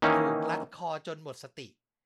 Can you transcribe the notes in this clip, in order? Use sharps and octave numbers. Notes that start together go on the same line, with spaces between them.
D#3 E3 A#3 C#4 D#4